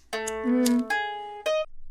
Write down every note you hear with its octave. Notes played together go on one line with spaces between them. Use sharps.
A3
G#4
D#5